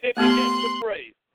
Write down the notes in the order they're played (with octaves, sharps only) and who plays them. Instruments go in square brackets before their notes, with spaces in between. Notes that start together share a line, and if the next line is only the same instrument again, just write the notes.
[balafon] A3 B3 G4 [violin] C6 F#6